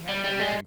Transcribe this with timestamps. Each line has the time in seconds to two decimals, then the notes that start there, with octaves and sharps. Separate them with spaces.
0.09 G3
0.24 G3
0.39 G#3